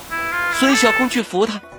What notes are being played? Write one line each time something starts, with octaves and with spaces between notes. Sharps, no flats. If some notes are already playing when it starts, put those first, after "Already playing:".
E4
F4
E4
G4
A4